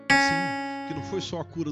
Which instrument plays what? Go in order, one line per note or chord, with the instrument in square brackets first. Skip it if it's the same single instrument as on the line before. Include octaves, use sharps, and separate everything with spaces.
[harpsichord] C#4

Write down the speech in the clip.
sim, porque não foi só a cura